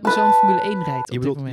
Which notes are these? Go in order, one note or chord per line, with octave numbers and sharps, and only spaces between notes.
B4 A5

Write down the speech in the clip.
mijn zoon Formule 1 rijdt op Je dit bedoelt, moment.